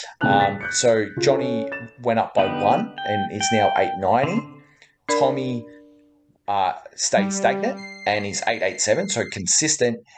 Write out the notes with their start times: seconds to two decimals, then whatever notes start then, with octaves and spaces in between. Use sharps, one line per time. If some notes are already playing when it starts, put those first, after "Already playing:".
0.21 A2 C#3 C4 A5 F#6 F7
0.40 A6 B6
0.61 F#6 G6 C#7
1.16 C#3 F4
1.30 C#4 A4 C#5
1.72 A6 E7
2.38 D3 B3 D#4 G4 B4
2.98 G5
3.41 G5
4.23 D3 C4 C5
5.09 D4 A#4 D5 B5
7.17 G3
7.76 C7